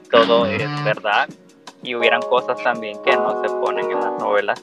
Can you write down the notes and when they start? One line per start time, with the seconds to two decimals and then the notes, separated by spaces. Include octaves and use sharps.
0.15 G3 C#4
0.43 G2
0.60 D3
2.00 G#3 C#5
3.05 G#3 B3 F#4 D6
3.75 A#4 A#5 B5
3.92 B3 D4 G#5